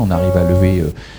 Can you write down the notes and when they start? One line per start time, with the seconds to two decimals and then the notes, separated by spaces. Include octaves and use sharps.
0.13 C#4